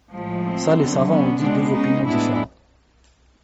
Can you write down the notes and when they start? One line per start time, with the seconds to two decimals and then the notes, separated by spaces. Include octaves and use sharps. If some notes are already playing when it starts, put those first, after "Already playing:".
0.11 A2 F3 G#3
0.43 C4
0.75 D3 F#3 B3
1.08 B3 C#4
1.40 B2 G#3 B3 C4 D4
1.72 C#4 D#4
2.05 A2 E3 G#3 B3 D4 E4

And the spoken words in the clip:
Ça, les savants ont dit deux opinions différentes.